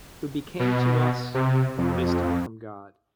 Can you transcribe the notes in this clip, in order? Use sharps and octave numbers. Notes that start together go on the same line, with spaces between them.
B2
C3
F2